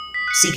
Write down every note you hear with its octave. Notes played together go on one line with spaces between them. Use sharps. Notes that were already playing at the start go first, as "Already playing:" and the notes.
Already playing: D#6
B6
F#6 C#7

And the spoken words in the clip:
seek